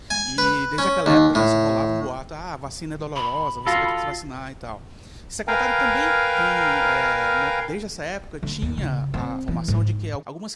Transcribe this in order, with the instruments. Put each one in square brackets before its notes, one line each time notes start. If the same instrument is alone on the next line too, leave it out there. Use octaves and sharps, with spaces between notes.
[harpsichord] G#5
B4
C#4
D#2
A2
[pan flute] B5
[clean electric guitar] F4 A4 [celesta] F#4 F5 A#6
[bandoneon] A#4 B4 F5 G5 G#5 A#5
[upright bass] D3
D#2
C#3
C4
E3
G#2